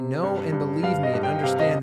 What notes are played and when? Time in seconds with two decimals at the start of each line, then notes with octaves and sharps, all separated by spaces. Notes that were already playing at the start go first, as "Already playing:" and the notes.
Already playing: C3
0.23 G2
0.52 G2
0.83 G2 F5
1.03 D#5
1.14 G2
1.23 G5
1.44 C3 F5
1.59 D#5